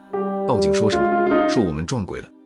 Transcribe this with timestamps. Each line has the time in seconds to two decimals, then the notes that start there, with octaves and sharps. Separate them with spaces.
0.13 G3 G4
0.52 G3
0.92 G#3 F4
1.12 F4
1.26 F4
1.31 D#4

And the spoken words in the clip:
报警说什么？说我们撞鬼了。